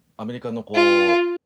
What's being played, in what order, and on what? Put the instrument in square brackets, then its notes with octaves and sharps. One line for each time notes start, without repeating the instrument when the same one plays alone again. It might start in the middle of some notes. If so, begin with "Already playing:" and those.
[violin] F4